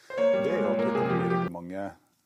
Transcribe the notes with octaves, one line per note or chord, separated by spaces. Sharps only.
C5
A#3 C#5
G3
G#3
A#2
A#3 A#4
C3 G#4
F3 G4
G4
G4